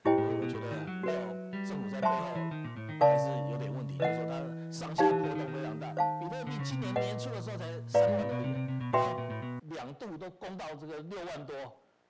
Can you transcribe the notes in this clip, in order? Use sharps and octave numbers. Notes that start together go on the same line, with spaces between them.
A2 E4 G4 C5 D#5 G5
A2
A#2
B2
A2
D#3
F#3
F#4 B4 E5
G3
F#3 C5 E5 A5 C6
F3
E3
D#3
A#2
A2
D#3
C#3 A#4 D5 F5 A5
E3 B4 D#5 F#5
F3 D#4 G4 C5 F5 A5
E3
D#3
D#3
D#3
C5 F5 A5
D3
C#3
C3
B2
A#2 B4 D#5 F#5
A2 B4 D5 F5 A#5
G#2
A2
B2
C3
C3
C3
B2
A#2 F#4 B4 E5 G5 C6
A#2
A#2
A2
B2